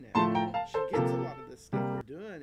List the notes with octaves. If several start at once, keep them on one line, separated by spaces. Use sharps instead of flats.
A2 F3 A3 A5 C6
G5 A#5
F5 A5
A4 C5
C3 F3 A#3 A4
C3 G3 A#3